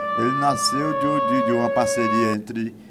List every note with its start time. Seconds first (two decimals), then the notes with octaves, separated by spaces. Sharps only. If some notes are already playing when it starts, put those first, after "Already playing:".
Already playing: D5
0.46 D5
0.80 C#5
1.51 C#5